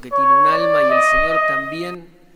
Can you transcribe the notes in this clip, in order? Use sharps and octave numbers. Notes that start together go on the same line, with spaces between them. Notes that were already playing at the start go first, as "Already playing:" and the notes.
C#5
D5
D#5
D#5